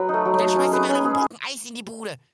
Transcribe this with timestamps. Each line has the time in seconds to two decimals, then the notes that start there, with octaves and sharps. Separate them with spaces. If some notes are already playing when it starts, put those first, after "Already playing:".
Already playing: F#3 B4
0.09 D#4
0.14 A3
0.25 F#3
0.40 A3 D#4
0.57 C#4
0.72 G#4 B4
0.89 C#4
1.05 G#4 B4